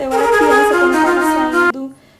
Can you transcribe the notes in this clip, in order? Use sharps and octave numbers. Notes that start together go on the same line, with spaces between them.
A#4
G#4
A#4
G#4
A#4
G#4
F4
D#4
F4
D#4
F4